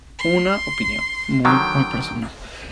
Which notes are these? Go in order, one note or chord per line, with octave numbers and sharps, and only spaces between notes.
C6
D3 D#3 F#3 G5